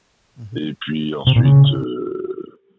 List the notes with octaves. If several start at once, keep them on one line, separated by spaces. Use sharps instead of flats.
C3
A#2
C#3